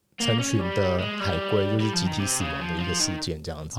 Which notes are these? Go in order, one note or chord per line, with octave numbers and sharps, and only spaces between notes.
A#3
C#4
G3
G#3
G3
G3
F3
D#3
C3
C#3
F3
F3
D#3